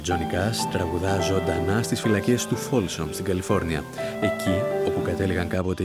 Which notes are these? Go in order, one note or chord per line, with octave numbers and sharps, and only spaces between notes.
A2 E3 G3 G5
E2 C3 G3 A5
E2 E3 G3 G5
E5
G4
G2 E3 G3
A2 G3 C5
E2 C3 G3 A4
G2 G3
E2 C3 E3 C5
A2 G3 E5
E5
G2 D3 G3 D5
G4
A2 E3 G3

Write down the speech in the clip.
Τζόνι Κάς τραγουδά ζωντανά στις φυλακές του Φόλσομ στην Καλιφόρνια. Εκεί όπου κατέληγαν κάποτε